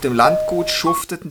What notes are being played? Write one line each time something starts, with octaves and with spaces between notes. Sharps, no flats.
D#5
C#6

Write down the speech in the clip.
dem Landgut schufteten